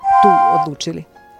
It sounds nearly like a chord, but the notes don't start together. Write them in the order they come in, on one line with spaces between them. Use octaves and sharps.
G5 F5 C6